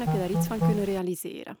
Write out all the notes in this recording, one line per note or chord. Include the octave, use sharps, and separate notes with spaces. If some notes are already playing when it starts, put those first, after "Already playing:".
D#3
E3
E3